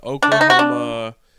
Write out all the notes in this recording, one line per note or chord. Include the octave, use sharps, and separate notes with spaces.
D4
A3
D#4
F#4
D4